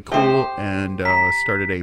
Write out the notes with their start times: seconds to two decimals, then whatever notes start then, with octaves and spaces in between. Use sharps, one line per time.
0.12 G4 A4 C5 E5 G5
1.05 A#5 B6